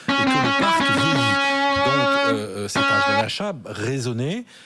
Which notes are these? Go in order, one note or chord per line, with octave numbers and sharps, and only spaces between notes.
C#4
C4
C#4
E4
C#4
C#4
C#4
C#4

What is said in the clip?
et que le parc vieillit. Donc, euh, c'est un achat raisonné